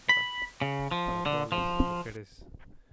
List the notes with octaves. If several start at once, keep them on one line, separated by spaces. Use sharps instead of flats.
B5
C#3
F3
D3
F3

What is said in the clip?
para, para todas las mujeres